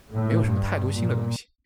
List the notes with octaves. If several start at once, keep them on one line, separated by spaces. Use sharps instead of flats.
A2
G2
A#2